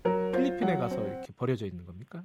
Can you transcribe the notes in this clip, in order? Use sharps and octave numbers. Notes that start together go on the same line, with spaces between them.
F#3 A#4
F4 C5
F#3 F#5
C4